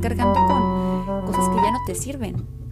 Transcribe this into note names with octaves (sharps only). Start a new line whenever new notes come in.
G3 B5
F#3 A#5
B5
G3
F#3
F#3 B5
A#5
B5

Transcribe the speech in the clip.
cargando con cosas que ya no te sirven.